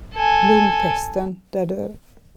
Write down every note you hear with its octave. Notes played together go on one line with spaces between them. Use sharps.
A4 G#5